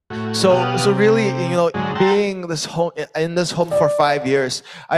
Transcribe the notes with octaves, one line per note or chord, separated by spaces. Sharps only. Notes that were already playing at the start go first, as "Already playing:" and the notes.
A2 F#4
B2 G3 F5 F#5 D#6
C3
G#2 D3 F#3 G#3
F#5 G5 A5 A#5 C6 E6
D5